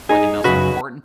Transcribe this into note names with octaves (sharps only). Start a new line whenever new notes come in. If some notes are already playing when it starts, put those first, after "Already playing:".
D#4 G#4
F#2 C#3 F#4 B4